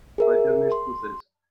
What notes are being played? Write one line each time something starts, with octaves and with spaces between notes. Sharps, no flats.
G#4 A#4 E5
C6